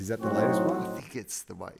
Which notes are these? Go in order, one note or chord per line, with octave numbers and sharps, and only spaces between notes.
A2 F#3 C4 D#4 F#4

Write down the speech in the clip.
Is that the latest one? I think it's the way.